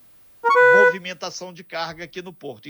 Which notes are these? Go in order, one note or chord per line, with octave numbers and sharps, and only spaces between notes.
A#4
C#6
B4